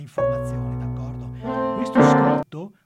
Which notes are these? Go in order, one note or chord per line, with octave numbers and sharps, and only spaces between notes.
B1 C#5
A3 C4
D3 F#3 A#3 C4 D4